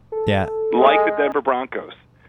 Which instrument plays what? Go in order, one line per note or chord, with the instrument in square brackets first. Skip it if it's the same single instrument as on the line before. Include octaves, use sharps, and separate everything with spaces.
[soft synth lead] A4
[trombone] G#3